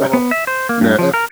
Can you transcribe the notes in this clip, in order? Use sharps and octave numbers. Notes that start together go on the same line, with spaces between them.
B3
E5
C5
A#3
G2
F3
A#4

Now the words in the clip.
aber Ne, äh,